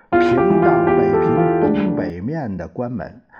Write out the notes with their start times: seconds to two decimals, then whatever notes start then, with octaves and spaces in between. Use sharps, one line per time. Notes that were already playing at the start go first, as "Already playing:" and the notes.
0.12 E2 F4
0.38 G4
0.50 E3
0.62 F4
0.87 E2 G4
1.13 A4
1.25 E3
1.37 F4
1.62 D2 D4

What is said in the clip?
屏障北平东北面的关门，